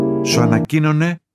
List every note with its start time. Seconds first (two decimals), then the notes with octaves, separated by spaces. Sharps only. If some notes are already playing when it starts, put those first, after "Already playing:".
Already playing: C#3 G3 A#3 C#4 E4
0.32 E3 A#3 D4